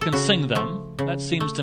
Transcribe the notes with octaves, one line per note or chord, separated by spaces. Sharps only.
A4
C#3 F#4
F3 A3
C#3
A3